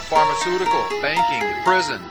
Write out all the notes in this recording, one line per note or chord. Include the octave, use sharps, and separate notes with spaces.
A#4 C#5
D#4
A#4
C#5
G#4
F5 A#5
G#4
F5 A#5